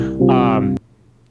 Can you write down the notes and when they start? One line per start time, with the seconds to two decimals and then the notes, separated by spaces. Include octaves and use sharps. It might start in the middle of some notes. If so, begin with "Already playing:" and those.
Already playing: C2
0.19 C3 G3 C4 F4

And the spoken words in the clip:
Um,